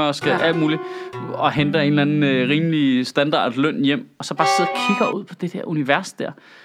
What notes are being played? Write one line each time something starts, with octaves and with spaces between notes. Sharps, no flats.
D3 F3 A#3
D#3 G#3 F4
F4 F#4
B2
D3 G3
G4 C#5
B3 D#6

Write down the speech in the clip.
og skal Ja. ja. alt muligt, og henter en eller anden øh, rimelig standard løn hjem, og så bare sidder og kigger ud på det der univers der,